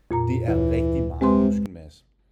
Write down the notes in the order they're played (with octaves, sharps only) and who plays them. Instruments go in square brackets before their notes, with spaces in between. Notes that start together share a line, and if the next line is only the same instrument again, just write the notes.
[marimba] F2 A#2 A#5
[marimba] D2 C#5 [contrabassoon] E3
[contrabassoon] C3 [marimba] G#3 B4 C6